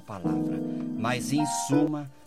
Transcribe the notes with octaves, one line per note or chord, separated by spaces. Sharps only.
D#3 F3 A3 B3 D#4
F5 G5 A#5
D#4 E4 A4 B4